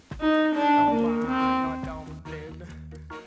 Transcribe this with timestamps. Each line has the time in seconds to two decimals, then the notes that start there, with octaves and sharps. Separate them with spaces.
0.21 D#4
0.56 D4
0.92 A#3
1.27 C4